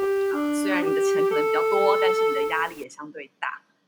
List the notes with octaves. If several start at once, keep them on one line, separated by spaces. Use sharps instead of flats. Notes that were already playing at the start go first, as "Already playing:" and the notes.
Already playing: G4
D4
G4
A4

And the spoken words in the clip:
呃，虽然你的钱可能比较多，但是你的压力也相对大。